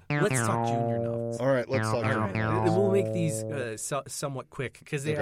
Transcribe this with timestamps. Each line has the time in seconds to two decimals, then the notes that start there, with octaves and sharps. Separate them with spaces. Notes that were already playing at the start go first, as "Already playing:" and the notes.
0.10 D3
0.30 C3
0.37 A#2
0.44 A2
0.51 A#2
1.73 A2
2.04 A2
2.35 A2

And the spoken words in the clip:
Let's talk junior novels. All right, let's talk All junior right. novels. We'll make these uh, so, somewhat quick because they Okay.